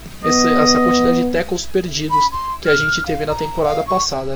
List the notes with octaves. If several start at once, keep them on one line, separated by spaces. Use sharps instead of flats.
B3 D#5
B5
C6
F6
F5
A#5
F5
C#6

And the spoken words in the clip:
essa, essa quantidade de tackles perdidos que a gente teve na temporada passada.